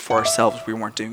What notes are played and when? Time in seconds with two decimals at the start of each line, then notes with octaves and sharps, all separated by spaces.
0.10 F#5
0.18 D6
0.25 E5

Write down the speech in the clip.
for ourselves, we weren't doing